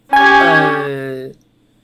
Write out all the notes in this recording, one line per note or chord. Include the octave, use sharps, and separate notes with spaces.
C#4 G4 G#5 G#6